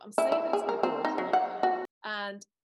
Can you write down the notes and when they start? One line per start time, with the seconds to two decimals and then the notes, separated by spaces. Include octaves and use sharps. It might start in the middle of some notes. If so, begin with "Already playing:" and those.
0.18 E4
0.32 E4
0.53 G#4
0.69 A#4
0.83 C4
1.05 D#4
1.18 F#3
1.33 F#5
1.63 F#4